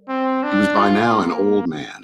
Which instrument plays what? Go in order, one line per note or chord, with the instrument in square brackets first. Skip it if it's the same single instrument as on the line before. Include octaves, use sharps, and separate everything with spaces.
[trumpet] C4
D4
F4
A#3